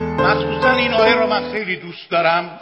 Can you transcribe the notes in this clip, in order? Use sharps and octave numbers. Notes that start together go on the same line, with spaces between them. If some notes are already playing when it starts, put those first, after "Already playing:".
Already playing: E2 G#3 A4
D3 C5
B3 C5
A4
B3 B4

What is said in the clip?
مخصوصا این آیه را من خیلی دوست دارم.